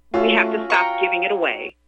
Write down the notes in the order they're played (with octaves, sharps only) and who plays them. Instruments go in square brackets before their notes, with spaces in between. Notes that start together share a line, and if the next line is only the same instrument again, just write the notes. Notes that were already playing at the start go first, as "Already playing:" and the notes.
[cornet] A3 [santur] C#4 F#4 E5 [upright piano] F4
[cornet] F5 [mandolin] G5 A#5 C#6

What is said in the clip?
We have to stop giving it away.